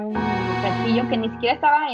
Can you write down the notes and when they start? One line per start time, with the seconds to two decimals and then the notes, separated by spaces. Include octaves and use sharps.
0.15 E2 A#2 A#3 F#4 A#5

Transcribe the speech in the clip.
un muchachillo que ni siquiera estaba